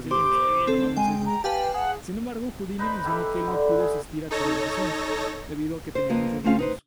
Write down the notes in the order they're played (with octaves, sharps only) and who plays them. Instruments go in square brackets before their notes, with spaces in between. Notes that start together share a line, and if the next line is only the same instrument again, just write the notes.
[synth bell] G4 [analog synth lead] C5 [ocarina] D6
[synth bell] C4 A4
[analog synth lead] G#3 [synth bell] G5 [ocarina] G#5
[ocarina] A#5
[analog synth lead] G4 [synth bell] B4 F5 A5 [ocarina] G#5
[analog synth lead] G#4 [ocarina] F#5
[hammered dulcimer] D#4 B4 C5 B5
D#4 E4 G4 A4
D3
G#4
[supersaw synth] D#4 A4 C#5 A#6
[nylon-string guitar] C5
F2 F3 A#3 B4 D#5
A3 C4 C#4 F4 F5
D#4 B4 C5